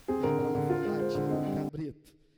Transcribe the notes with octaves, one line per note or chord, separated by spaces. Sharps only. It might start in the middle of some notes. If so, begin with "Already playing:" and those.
C4 G#4
D3 A#4
D3
D3
F4
G#3
G#3 C5
D3
C4 D#5
G3